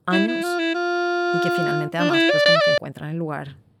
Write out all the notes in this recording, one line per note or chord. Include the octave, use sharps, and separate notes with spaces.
E4
E4
F4
E4
F4
D4
F4
E4
D5
D5
E5
D5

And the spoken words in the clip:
años y que finalmente además pues como que encuentran el lugar